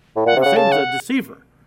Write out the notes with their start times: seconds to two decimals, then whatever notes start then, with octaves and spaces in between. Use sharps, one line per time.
0.16 A2
0.26 A#2 F#5
0.36 C3
0.41 C#3 F#5
0.56 C#3 A5
0.72 F#5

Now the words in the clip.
You know, Satan's a deceiver.